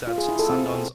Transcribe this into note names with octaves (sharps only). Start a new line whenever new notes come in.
F4
G#4
E4
A4
C4